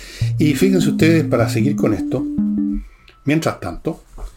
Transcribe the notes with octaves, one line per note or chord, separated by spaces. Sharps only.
A#2
C4
C4
G#3
A#2
C4
A#2
G#3
D4
D4
D4
G#3
D4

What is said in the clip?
Y fíjense ustedes, para seguir con esto, mientras tanto,